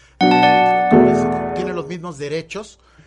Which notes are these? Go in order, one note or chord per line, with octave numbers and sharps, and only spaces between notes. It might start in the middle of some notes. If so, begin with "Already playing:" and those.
B2 F#3 D4 F#4 F#5
A5
D5 F#5
E2 B2 A3 F#4